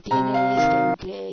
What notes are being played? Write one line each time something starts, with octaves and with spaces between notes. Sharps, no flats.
C3 A#5
F5
D#3 F5